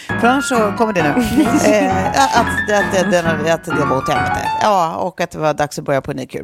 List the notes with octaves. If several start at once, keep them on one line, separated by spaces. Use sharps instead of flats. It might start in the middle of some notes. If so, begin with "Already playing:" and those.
A1 G#2 F#3 G#6
F6
F6
A1 G#2 F#3 C#6
B5
A1 A2 F3 F#5
A1 A2 F#3 F5
F#1 F2 F3 F#5
G#5
A5
F1 F2 C#3 F#3 B5
G#6
A6
G#6
A1 G#2 F3 A6
G#6
G#1 G#2 F#3 F#6
F2 C#3 F3 F6
C#6
D6
D6
G#1 F#2 C#3 F#3 F#5
G#5
A5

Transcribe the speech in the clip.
För annars så kommer det nu. eh, att, att, att, den, hade- att det var åt helvete. Ja, och att det var dags att börja på en ny kur.